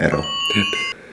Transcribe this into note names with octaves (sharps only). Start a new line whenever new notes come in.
C#6
F#7
F7
D#7
C7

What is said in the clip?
ero. Jep.